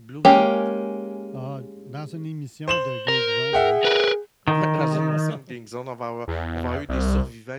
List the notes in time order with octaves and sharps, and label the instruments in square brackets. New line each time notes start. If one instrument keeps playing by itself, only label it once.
[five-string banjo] G#3 A#3 C#4 G4
[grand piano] C5 E7 F#7
[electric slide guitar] A#4
[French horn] G#4 [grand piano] E5 F#5 G5
[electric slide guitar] A#4 B4
D#3
[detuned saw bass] E2
C2